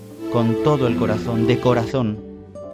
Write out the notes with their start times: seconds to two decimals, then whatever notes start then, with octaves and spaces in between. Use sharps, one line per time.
0.16 E4 A4
0.79 F#2 F3 B3 E6
1.29 E4 G4